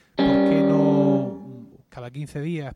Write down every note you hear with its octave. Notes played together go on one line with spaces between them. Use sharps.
G3 C#4